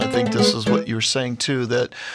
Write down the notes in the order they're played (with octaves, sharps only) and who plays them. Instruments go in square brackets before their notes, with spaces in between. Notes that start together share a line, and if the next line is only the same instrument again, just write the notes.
[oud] C4
B3
A3
G#3 B3
E3 G#3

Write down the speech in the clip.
I think this is what you're saying too, that